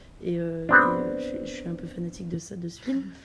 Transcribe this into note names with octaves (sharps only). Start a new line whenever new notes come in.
B3 C4 D4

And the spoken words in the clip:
Et, euh, et je, suis un peu fanatique de, ça, de ce film.